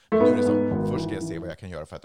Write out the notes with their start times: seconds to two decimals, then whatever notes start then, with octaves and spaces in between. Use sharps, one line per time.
0.12 A3
0.20 G#2 B3
0.46 G#2
0.71 G#1
0.96 E3
1.21 E3